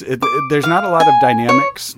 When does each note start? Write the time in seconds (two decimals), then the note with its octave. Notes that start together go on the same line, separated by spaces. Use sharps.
0.22 D6
0.63 F5
1.00 G#5
1.49 C#5